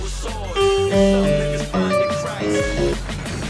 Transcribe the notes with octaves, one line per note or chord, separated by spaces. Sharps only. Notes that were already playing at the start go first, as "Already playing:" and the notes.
G4
G3
D3
F#2
D5
G#2
C#5
C#2